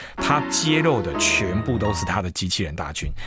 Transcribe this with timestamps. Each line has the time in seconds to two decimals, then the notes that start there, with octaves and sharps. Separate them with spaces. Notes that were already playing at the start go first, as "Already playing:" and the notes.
0.18 E2 F#3 C#4 A5 A#5 C6
0.56 F4 A4 B4
1.14 D#2 G#3 D#4 E4
1.44 E2 A#6
1.85 A#5 C#6